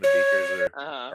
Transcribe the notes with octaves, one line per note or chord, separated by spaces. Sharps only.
C#5